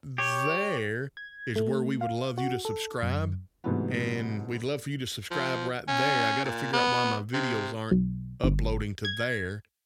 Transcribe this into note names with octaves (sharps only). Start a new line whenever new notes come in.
G4 C#5
G#6
A3
F5
F#4
A4
F#2
G#2 C3 E3 F#3 A3 B3
F3
C#4
A#2
B3
C3
B1
G1
G#6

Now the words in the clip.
there is where we would love you to subscribe. And we'd love for you to subscribe right there. I got to figure out why my videos aren't uploading to there.